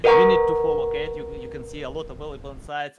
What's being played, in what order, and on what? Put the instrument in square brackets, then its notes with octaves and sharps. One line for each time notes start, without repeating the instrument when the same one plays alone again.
[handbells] A#4 B4 D#5 F#5 A#5 C#6